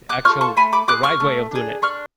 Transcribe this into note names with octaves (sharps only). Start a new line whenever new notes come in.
D6 F#6
F4 A4 C#6 F6
A5 C#6
A3 G#5 B5
B5 D6
F4 D6 F#6
G#4
C#6 F6
A3
D4 G#4
D4 C#6 F6